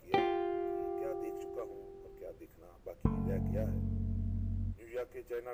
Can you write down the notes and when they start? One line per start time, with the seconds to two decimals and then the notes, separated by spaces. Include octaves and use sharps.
0.14 F4 G4
3.05 F#1 A3